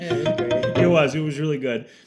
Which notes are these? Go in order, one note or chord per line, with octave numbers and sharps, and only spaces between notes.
F4
D#4
F4
D#4
C5
F2 C3 D#3 G#3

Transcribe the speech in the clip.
It was great. It was. It was really good.